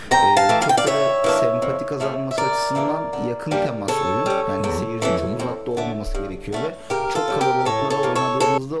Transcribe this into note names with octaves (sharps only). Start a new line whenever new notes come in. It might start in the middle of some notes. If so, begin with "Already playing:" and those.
F2 G5 A#5
F5 A5
E3 A3
F5
G5
D5 F5
A2 C#5 E5
E3 A#3 D4
F2
C#3 F3 A3 C#4
E5
E2 A#4 D5
C#3 E3 A#3 D4
D3
G3 A#3 D4
C#3 A4 C#5
G3 C#4
E2
E3 A3 C#4
F2
D3 A3
G2
D3 A3 C#4
C#3 G4 A#4
F4 A4
G3 C#4
G4 A#4
A2 A4 C#5
A4 C#5
E3 A#3
A4 C#5
C#3 A4 C#5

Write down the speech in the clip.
e, çok böyle sempati kazanması açısından yakın temas oyun. Yani seyirci çok uzakta olmaması gerekiyor ve çok kalabalıklara oynadığımızda